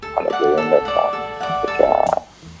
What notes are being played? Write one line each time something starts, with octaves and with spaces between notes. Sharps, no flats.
A4
D5 F#5
A4
D5 F#5
A4
D5 F#5
A4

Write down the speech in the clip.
a la que venga esa, esa,